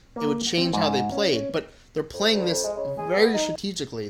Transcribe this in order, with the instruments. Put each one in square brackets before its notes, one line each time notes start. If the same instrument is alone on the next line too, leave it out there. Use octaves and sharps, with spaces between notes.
[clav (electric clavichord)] A#3
F#5
C4
G#2
C#4
C#4
[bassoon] F2
D2
F2
G#3
C#3
G#4
B3
D#4